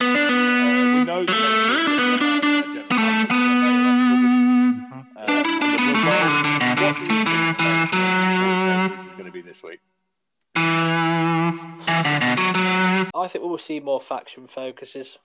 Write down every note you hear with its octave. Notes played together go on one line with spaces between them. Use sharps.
B3
D4
B3
F#3
A3
E4
D4
B3
D4
D4
B3
A3
B3
D4
E4
D4
B3
A3
E3
F#3
E3
D3
D3
B2
D3
A3
E3
E3
F#3
E3
E3
D3
B2
F#3
F#3